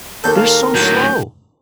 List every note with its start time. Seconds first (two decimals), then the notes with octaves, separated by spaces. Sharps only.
0.24 D#2 A4 A#4 G6
0.35 F5
0.75 A2 F#3 G6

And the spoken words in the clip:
They're so slow.